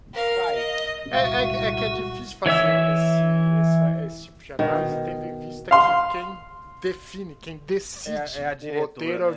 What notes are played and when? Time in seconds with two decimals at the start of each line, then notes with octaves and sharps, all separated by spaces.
0.13 A#4 F5
0.55 D#5
1.13 C2 A#2 G#3 F#4 E5 F5
2.46 E3 C#5 E5 E6
4.59 B2 D#3
5.71 F5 C6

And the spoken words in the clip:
Vai. É, é, que- é que é difícil fazer esse, essa- esse tipo de análise, tendo em vista que quem define, quem decide É- é a o roteiro é o né?